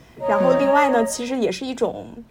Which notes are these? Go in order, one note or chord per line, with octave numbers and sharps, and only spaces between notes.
C#5 D#5 A#5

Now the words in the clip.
然后另外呢，其实也是一种。